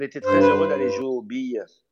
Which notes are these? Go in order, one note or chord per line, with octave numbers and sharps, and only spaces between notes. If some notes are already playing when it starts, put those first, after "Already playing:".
G2 C5
B4